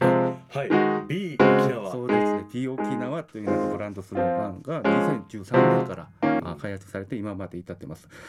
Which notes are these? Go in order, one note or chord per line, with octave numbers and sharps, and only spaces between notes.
C3 F3 G#3 C4
D#3 G#3 D#4 F#4
C#3 G#3 C4 F#4
G#3 D#4 G#4
G#3 D#4 G#4
D#3 G#3 C4 F4
F3 C4 F4
F3 G#3 C#4
C3 F3 G#3 C4 F#4
D#3 A#3 C#4